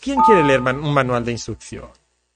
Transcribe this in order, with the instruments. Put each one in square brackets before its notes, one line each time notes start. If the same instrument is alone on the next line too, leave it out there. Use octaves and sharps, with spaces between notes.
[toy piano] A5 D#6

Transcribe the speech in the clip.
¿Quién quiere leer un manual de instrucción?